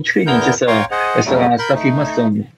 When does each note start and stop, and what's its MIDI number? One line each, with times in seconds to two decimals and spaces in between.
0.26 0.54 40
0.26 0.54 50
0.26 0.54 59
0.26 0.54 64
0.26 0.54 70
0.26 0.54 91
0.67 0.85 73
0.67 0.85 77
0.67 0.85 79
0.67 0.85 82
0.67 0.85 84
0.67 0.85 85
0.91 1.22 68
0.91 1.22 72
0.91 1.22 75
0.91 1.22 78
1.25 1.47 41
1.25 1.47 49
1.25 1.47 54
1.25 1.47 55
1.25 1.47 57
1.59 1.72 70
1.59 1.72 83
1.59 1.72 91
1.74 2.27 57
1.74 2.27 63